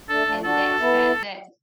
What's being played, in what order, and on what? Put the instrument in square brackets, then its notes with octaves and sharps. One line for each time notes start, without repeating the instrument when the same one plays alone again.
[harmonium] A3 D4 [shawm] A4
[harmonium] A3 D4
[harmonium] D4 F#4 [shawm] A4
[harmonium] B3 E4